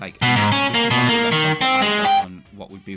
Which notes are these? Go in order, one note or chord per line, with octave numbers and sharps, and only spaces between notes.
B2
G#2
C#4
A#3
B2
A#3
D#3
C4
G#3
G5